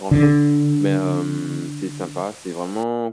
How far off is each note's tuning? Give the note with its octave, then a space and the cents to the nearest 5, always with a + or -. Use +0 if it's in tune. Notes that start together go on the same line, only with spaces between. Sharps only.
D3 -5